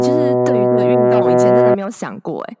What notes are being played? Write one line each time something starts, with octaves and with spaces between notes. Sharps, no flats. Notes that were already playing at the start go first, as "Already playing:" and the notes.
Already playing: B2
B2